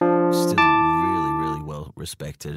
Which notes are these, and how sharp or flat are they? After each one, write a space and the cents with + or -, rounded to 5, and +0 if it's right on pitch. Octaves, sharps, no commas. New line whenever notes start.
F3 +0 D4 +0
E4 -5 A5 +0 D6 +0